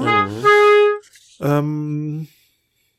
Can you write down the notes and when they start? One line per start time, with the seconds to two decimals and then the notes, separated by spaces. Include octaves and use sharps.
0.07 G#4
0.45 G#4